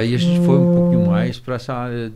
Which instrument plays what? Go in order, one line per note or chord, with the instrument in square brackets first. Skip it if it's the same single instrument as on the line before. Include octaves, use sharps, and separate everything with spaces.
[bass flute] F3